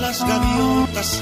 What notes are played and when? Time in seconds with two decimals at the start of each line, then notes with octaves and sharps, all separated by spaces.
0.20 B3
0.57 C4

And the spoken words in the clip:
las gaviotas